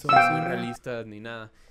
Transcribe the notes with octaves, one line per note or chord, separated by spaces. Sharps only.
F5 G5 E6